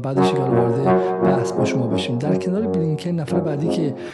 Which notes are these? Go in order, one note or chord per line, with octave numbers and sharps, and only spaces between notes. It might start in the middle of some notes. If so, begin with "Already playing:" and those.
F#2
F#2 A#2
F#2
F#2 A#2
F2 G#2
F#2
F#2
F#2
F#2 A#2
F2 G#2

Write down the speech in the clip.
بعدش که حالا وارد بحث با شما بشیم. در کنار بلینکن نفر بعدی که